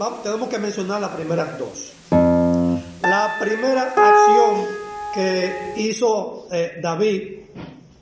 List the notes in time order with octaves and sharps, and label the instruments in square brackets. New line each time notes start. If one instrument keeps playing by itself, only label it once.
[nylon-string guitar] F2
[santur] A5
G#4